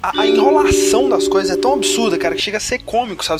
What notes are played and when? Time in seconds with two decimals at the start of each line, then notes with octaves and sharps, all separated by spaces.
0.13 D4 F#4 G4 D5